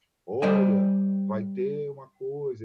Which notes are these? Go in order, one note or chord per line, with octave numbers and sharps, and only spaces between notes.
G3 C5 D5 D#5 G#5